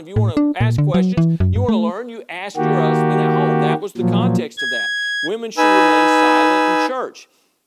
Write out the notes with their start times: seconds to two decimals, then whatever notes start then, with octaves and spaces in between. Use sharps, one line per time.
0.16 A2
0.37 D4
0.61 A#2
0.78 D3
0.94 F#3
1.17 E3
1.40 F#2
1.56 G2
1.69 A3
2.57 D#3 A#3 F#4 G4
3.97 A#2 F3 F#3
4.57 G#6
5.58 D#4 B4 G#5 E6